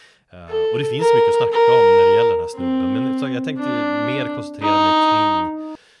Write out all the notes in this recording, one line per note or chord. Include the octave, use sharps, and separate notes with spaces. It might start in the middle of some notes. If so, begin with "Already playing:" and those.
A4
A#4
A#4
C4
D4
D#4